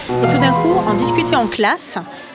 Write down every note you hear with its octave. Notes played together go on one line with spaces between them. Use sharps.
B2
E2 F5
E2 B5
G#3 C6
F3
A#2 C6
A#2 A#5